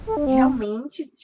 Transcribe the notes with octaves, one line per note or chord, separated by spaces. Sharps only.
A4
D4
C4